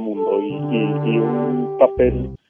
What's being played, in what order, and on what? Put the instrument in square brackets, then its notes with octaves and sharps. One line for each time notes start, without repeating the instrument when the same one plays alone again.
[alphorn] A4
[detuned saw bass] D3 [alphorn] G4
[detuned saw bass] C2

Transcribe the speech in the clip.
mundo y, y, y un papel